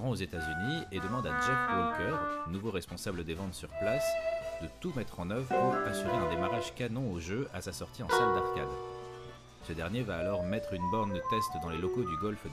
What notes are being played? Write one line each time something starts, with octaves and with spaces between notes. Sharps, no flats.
F#5
B3
C#5
B3
A#3
D#4
D4
E5
G3 F#4 C5
D4 E4
F4 B4
F#4 A#4 B4
D#5
D5
B5
C5
C6
F#5
A4
F#4
D#6